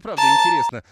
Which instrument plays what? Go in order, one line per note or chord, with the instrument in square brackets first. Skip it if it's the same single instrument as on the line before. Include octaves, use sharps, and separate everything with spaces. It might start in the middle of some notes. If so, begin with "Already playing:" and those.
[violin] A5 [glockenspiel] A#5